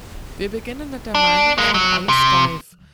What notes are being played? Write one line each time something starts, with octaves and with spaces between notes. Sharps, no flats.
D4
G#3 A#3
F#3
C3